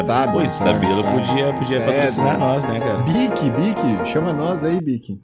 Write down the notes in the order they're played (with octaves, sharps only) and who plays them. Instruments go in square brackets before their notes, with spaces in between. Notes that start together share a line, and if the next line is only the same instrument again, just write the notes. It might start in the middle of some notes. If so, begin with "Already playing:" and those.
Already playing: [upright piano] G#3 G#5
F2
D#5 G#5
D#3
F2 F5 A#5
G#3 F5 A#5
F2 D#5 G#5
D#3 D#5 G#5
F2
G#3
F2
D#3 F5 A#5
F2 D#5 G#5
C#3 C#5 F5
G#4 C#5
F1
D#2
D#4 G#4
F3 F4 A#4
C#3 A#4 D#5
F1 F4 A#4
D#2 F4 A#4
F3
C#3
F4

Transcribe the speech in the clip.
Estábilo, Pô, lá como Estabilo podia, podia patrocinar né? nós, né, cara? Bic, Bic, chama nós aí, Bic.